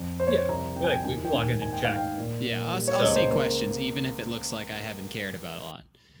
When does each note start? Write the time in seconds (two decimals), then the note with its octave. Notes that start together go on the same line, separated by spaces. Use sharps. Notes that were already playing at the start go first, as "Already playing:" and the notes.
Already playing: F2
0.20 F2 C5
0.27 C#5
0.35 C5
0.49 C2 A#5
0.76 C2 G5
0.84 G#5
0.92 G5
1.04 D#2 G#5
1.25 G5
1.33 D#2 G#5
1.62 G#2 G#5
1.73 G5
1.84 G#2 F5
1.96 G5
2.18 A#2
2.46 A#2
2.74 G3
2.88 C#5
3.02 C#2 D#5
3.16 C5
3.30 A#3 C5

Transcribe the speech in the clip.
Yeah. We like we, we log in and check. Yeah, I'll, I'll see questions even if it looks like I haven't cared about a lot.